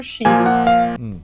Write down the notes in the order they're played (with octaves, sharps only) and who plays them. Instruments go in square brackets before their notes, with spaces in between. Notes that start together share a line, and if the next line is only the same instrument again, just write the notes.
[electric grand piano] A#2 F3 A#3 G#5
F#5
F5